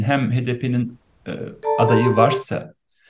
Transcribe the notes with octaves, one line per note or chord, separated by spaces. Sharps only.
A4 D5 A5 A#5
G4 C6